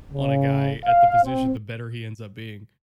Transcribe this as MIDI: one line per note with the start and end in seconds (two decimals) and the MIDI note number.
0.13 0.70 49
0.85 1.22 77
1.24 1.51 60